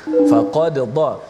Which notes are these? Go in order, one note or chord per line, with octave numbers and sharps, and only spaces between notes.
D#4
B4
D4